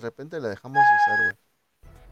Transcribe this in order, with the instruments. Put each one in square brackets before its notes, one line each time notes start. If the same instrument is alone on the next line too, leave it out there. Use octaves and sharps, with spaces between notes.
[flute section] G#5 [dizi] G#6